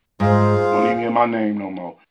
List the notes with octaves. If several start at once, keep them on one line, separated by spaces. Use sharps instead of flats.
G#2 F4 G#4 C5 F5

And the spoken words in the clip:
won't even hear my name no more.